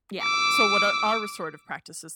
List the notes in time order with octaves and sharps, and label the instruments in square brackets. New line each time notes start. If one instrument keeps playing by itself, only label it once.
[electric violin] D6 E6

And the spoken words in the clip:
Yeah. So what are, are restorative practices?